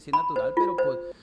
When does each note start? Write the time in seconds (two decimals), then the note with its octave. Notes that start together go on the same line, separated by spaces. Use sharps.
0.13 B5
0.36 C5
0.57 F4
0.78 C5